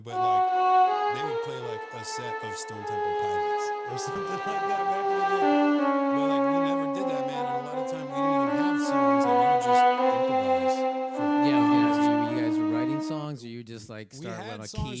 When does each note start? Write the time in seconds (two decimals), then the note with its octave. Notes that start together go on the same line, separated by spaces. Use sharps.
0.12 F#4
0.51 F#4
0.89 G#4
1.26 A#4
1.65 A4
2.78 G#4
3.92 G4
5.08 G4
5.45 D4
5.83 C#4
6.97 C4
7.36 B3
7.73 C4
8.12 C#4
8.49 D4
8.87 C#4
9.26 B3
9.64 B3
10.01 C4
11.16 D4
11.91 D4
12.30 D#4